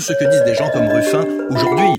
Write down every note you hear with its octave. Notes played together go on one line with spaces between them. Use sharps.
C#5
B4 C#5
B4 D5
B4 E5
D#5
D4
D#5
D4 D#5
G4
D4
B4
F4 E5
F#5
G#4
G5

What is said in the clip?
ce que disent des gens comme Ruffin aujourd'hui.